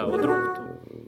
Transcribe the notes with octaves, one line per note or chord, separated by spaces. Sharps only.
A3
F#4
G#4
D4
F#4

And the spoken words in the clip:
Да, вот друг- э,